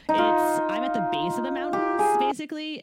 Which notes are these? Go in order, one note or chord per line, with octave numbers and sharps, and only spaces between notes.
D#4
F4
G4
G#4